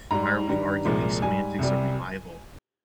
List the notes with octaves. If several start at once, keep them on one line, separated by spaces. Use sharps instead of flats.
G#2 G3 A#5
G2 D#3 G3
C2 A#2 F3 G#3
G#2 G3 G#5
C2 C3 G3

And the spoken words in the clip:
Why are we arguing semantics of revival